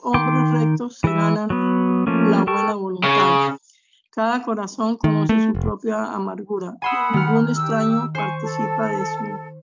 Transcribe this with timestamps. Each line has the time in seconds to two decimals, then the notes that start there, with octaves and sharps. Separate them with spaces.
0.14 D#3 G5 C6 D6
1.04 E3 E5
1.50 F#3 B3
2.07 F3 A3 A#3 C#4
2.47 A4 A#4 G5 A5 C#6
3.04 C#3
5.04 D#3
5.29 A3
5.55 F1
6.82 F#5 G#5 B5 C6 D#6 E6
7.13 D#3 F6
7.55 G4 E6
8.15 C5 G#5 C#6
8.41 A4